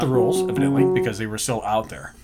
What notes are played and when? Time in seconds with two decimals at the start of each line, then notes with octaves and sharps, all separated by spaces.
0.14 F#3
0.35 F#3
0.57 C#3
0.78 F#3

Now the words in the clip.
the rules, evidently, because they were still out there.